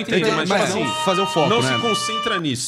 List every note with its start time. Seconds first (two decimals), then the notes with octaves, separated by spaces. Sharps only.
0.81 D#5 A#5
1.35 D5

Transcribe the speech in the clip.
entendo, então, mas, mas tipo não assim, fazer o foco, não né? se concentra nisso.